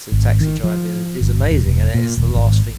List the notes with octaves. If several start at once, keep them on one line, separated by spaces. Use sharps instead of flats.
G#1
D#3
F3
G1
E1
E1
A#2
D#1
G#1